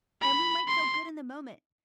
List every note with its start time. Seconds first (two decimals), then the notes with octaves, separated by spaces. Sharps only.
0.21 B5
0.67 C6